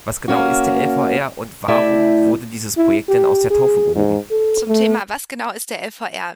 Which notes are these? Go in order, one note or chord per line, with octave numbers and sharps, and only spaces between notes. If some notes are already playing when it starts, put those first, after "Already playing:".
A#3 C#4 F#4
A3 E4 G4 D5 E5
E4
G4
G#4
G#2
A4
A3